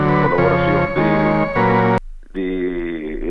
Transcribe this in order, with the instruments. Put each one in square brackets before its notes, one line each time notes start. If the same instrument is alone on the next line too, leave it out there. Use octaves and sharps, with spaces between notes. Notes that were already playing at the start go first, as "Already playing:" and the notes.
Already playing: [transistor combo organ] D2 D3 F#3
B4
F2 C#3 F3 C#5
D#2 D#3 G#3
A#2 F#3 A#3 C#4 B4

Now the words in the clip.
con colaboración de, de